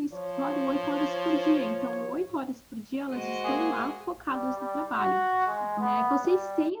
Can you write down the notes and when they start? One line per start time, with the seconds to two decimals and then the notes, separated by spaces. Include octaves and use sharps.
0.13 F3 C#5
3.11 G#3 F#4 C5 D#5
3.44 A#3 G#4 G#5
4.30 G3
4.58 G3
4.98 F#4
5.47 G#3
5.80 B3
6.25 G3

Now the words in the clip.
escritório oito horas por dia, então oito horas por dia elas estão lá focadas no trabalho. Né? Vocês têm